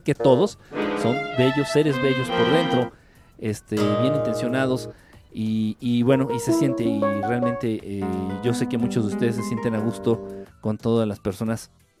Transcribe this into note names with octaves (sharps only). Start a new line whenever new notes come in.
A#2
D3 F3 G#3 D#4 B4
F5
E5 A5
B3 C5
F3 A#3 C4 A#4 G5 B5
A#2 G#3 D#4
A#4
A#4
E4
C#5
C#4
C#5
F#5
C#5
G#2
B4
B3
G3
G#3
C6
A#4
G2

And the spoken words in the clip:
que todos son bellos, seres bellos por dentro, este, bien intencionados. Y, bueno, y se siente, y realmente eh, yo sé que muchos de ustedes se sienten a gusto con todas las personas